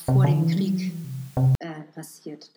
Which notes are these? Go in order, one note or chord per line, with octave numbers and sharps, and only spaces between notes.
C3
D3
E3
G3
F#3
E3
C3
C3